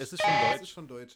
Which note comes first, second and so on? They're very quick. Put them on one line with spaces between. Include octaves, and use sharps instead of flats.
D#5 G#5 D5